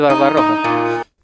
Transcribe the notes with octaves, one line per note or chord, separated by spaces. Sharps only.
D#4
D#4
A#2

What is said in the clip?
Barbarroja.